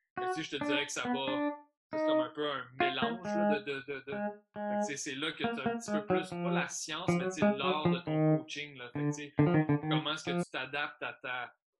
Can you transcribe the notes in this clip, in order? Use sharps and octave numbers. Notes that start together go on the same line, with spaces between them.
F#4
D4
B3
D4
D#4
F4
A#3
G#3
G#3
G#3
A#3
A#3
G#3
F#3
F3
F3
F#3
G#3
F#3
F3
D#3
D3
D3
F3
D#3
D3
D#3
F3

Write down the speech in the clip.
Fait je te dirais que ça va, c'est comme un peu un mélange là, de, de, de, que c'est là que tu as un petit peu plus, pas la science, mais l'art de ton coaching. Là. Fait que, comment est-ce que tu t'adaptes à ta